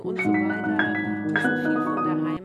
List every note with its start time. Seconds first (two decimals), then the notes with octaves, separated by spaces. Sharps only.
0.04 F#3
0.19 C#7
0.25 G#2
0.34 B6
0.45 D#4 F#6
0.64 G#2 F#6
0.79 G#2 G#6
0.95 B6
1.04 G#2
1.24 D#3
1.36 G#6
1.44 B3 F#6
1.64 D#4 F#6
1.76 D#6
1.84 D#4 C#6
1.97 D#6
2.05 D#3